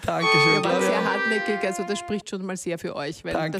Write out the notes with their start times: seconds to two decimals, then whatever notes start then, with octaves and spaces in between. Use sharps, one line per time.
0.21 A4 G5 C#6 D#6
0.65 C4 G4 A#4 B4
1.36 F4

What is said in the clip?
Dankeschön, Ihr wart sehr hartneckig, also das spricht schon mal sehr für euch, weil Danke.